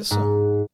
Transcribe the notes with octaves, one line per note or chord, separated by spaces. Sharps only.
G#2